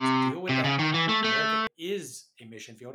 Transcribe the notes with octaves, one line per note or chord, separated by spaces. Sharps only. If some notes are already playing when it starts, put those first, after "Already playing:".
Already playing: C3
C3
C#3
D#3
E3
A3
A3